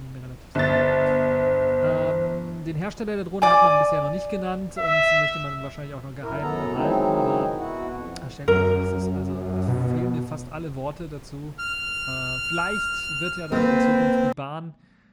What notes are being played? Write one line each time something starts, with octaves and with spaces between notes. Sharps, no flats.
G1 C5 A6
D5 G#5
E5
F#2 E4 A#4
F#2 B3 A4 A#5
D#3 F#3 G#3 C4 D#4 E4
B2 E4 F#4 F#5
F2
F#2 A#4
B2
F6
A#3 C4 B4